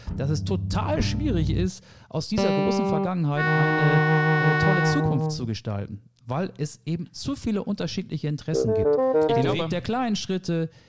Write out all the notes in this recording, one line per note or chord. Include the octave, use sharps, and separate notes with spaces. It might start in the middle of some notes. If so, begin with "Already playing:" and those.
E2 G2
B1 G2
G3
D#3 F#4
C2
A3
D3
C4
D#3
A#3
G#2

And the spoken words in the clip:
dass es total schwierig ist, aus dieser großen Vergangenheit eine äh, tolle Zukunft zu gestalten, weil es eben zu viele unterschiedliche Interessen gibt. Ich Den glaube- Weg der kleinen Schritte,